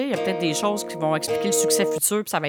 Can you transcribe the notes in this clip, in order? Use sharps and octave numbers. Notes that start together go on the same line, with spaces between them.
F3 A#3 D#4
D#3 A#3 D#4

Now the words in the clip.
Il y a peut-être des choses qui vont expliquer le succès futur, puis ça va